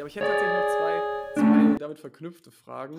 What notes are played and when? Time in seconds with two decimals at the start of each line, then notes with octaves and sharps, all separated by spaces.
0.21 G#4 C#5 D5
1.37 A3 C#4 D4